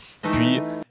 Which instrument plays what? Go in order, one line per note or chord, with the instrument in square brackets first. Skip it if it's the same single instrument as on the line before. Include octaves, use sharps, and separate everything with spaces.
[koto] E3 A3 D#4 B4 D#5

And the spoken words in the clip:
Puis,